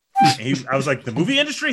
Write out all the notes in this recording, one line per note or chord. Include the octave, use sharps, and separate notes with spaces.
G5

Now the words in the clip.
And he, I was like, the movie industry.